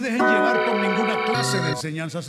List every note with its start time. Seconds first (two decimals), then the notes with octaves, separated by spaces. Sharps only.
0.19 D4 F#4 B4 D#5
0.54 A4 F#5 G5
1.34 C3 F6 A#6